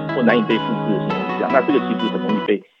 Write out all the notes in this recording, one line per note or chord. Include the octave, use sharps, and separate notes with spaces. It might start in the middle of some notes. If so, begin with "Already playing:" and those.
Already playing: D#3 G#3 C#4
E4
F#4
D#3 G#3 C#4 B4
F#3 B3 A4
F#4
E4
F#3 B3 F#4
B4
E3 B4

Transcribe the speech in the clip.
或难以被复制的情况之下，那这个其实很容易被